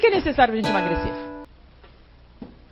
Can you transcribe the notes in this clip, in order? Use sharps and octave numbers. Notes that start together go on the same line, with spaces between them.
D4 B4 E5 G#5